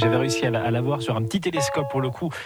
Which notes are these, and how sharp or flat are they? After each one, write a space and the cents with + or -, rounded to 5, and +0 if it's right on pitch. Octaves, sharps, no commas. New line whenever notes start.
E4 +30 A4 +35
C#5 +0 G#5 +15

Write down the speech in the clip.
j'avais réussi à la voir sur un petit télescope pour le coup